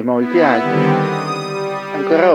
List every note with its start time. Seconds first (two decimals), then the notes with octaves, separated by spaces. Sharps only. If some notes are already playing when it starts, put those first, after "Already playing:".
0.12 B3 E4
0.59 D3 D#3 G3 B3 C4 G4
0.92 D#6
1.42 G3